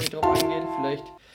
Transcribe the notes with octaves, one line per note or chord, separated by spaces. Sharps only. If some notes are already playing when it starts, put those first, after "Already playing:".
E4 F#4 F5 A5 C6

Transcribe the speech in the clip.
nicht drauf eingehen. Vielleicht